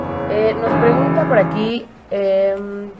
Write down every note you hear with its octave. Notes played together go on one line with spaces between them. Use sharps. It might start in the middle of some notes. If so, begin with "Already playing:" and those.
Already playing: F#1 E2 E3 C#5
G#1 F#2 C#3 E3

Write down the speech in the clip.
eh, nos pregunta por aquí eh,